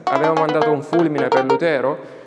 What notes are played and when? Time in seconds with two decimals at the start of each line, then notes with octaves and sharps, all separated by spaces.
0.07 F#4
0.15 E4
0.24 D4
0.37 C#4
0.49 B3
0.61 A#3
0.93 A#3
0.99 G3
1.18 A#3
1.32 A#4
1.37 G4
1.50 A#4